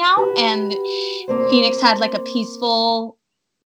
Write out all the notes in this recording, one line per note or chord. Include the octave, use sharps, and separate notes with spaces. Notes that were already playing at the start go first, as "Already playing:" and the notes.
F#4 G4 B4
A#3 C4 C5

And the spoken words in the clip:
out. And Phoenix had like a peaceful